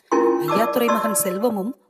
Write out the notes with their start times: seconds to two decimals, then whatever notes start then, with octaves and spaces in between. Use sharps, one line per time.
0.12 C#4 E4 F4 A#4 G#5 C6
0.48 D5 A5 D6 E6
0.88 D5 A5 C6 E6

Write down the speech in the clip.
ஐயாத்துறை மகன் செல்வமும்